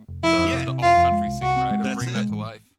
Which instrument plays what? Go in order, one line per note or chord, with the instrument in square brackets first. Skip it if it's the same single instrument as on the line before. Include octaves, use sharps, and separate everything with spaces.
[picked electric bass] F1
[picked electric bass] F3 [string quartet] E4
[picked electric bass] F2
C3
C3
[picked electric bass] F1 [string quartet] F4
[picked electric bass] F2
G#3
C2
[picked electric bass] C2 [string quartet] F#4
[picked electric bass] C4
G#3
C4
B2
G#3
A1